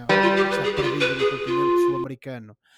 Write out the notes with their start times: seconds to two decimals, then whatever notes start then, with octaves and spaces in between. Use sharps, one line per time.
0.09 G3 B4
0.22 F4
0.37 G4
0.51 B4
0.64 G#4
0.76 G4
0.83 F4
1.00 B4
1.19 G#4
1.47 F4